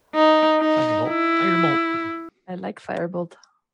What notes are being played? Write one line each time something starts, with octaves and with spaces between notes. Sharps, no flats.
D#4
D#4
E4